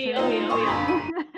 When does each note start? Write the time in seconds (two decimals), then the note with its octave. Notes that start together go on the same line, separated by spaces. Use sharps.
0.16 D#4 F4 C5
0.49 A#2 C6 C#6 D#6
0.66 G1 F#2 A#5 B5
0.88 D#7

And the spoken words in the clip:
Sí, obvio, obvio.